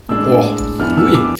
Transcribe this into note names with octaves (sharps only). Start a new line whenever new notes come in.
A2 G#3 D4 E6
F2 E3 B3 D4 F6
E6
D6